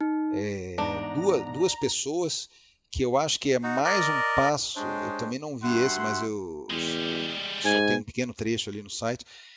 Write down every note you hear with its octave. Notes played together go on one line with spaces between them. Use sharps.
D#4
E2 G#2 D4 A#5
D#4 F#4
A#4 D5 D#5
G#3 D4 G4 C5 C#5 D#5
G2 F#4 E5 F#5 C6
E2 G3 G#3
G#2 G#5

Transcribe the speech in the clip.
é, duas, duas pessoas que eu acho que é mais um passo. Eu também não vi esse, mas eu só tenho um pequeno trecho ali no site.